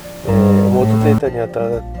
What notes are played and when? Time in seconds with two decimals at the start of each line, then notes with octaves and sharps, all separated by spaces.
0.24 G2
0.78 A2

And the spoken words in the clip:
えー、元データに当たっ